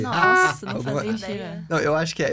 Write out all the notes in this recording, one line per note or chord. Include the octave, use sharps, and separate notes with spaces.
F#4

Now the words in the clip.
Nossa, não Alguma- fazia ideia. Não, eu acho que é.